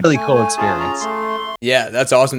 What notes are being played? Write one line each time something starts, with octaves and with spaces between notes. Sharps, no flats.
A3 G#5
G#5
C#4 F4 G#4 A5
A#5
A3 C6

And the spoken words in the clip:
really cool experience. Yeah, that's awesome.